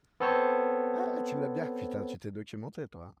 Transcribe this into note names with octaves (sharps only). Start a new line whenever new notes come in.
B3 C4 A4 C5 C#5